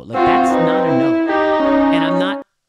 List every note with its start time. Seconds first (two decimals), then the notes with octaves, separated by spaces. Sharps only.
0.14 C4 F4 F#4
0.51 D#4 B4
0.86 E4
1.29 D#4 G4
1.60 C#4